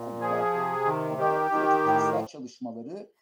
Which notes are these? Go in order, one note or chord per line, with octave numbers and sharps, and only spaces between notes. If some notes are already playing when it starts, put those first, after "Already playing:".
Already playing: A#2
F3 G#4
C3
D#3
D#3 G4
D#3
A2